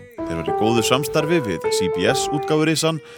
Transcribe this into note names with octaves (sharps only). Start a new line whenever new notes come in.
E4
G4
A4
B4
A4
G4